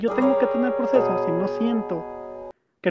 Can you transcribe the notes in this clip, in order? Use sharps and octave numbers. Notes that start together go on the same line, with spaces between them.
G3 G#4 A#4
A#4 C#5 F5 A#5
B2 G#4